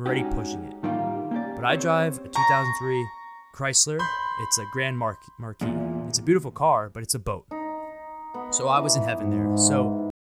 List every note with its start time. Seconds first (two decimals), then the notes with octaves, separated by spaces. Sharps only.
0.06 G#3 C#4 D#4 F#4 G4
0.83 A2 D#3 G3 A#3 F4 G4
1.31 A#3 C#4 G4 D5
1.69 C4 G4 C5 C#5
2.35 A#5 C#6
3.99 B5 C6 G6
5.61 E2 A#2
7.51 D#4
8.34 B3
8.76 E3
9.20 G#2